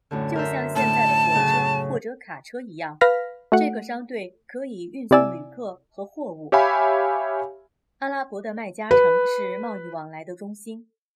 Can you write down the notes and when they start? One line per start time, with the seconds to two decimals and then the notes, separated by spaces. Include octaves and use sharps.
0.11 F#2 A2 D3
0.36 A#4 C5 E5
0.76 A2 D3 A5
1.35 C#3 F#3 C#4
3.01 B4 F5 F6 A#6 B6
3.52 A3 F#4 F#5
5.11 C3 E4 D5 G#5 E6
6.52 G4 C#5 E5 F5 G#5 B5
8.91 B4